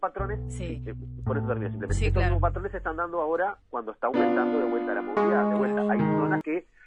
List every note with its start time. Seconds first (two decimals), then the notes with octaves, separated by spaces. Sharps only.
0.19 B1
1.27 A2
1.89 F#1
4.14 B3 D4 F4
5.17 G#3 C#6
5.99 D#3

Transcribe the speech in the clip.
patrones, sí. eh, con eso termino simplemente, sí, estos claro. mismos patrones se están dando ahora cuando está aumentando de vuelta la movilidad. De vuelta, claro. hay zonas que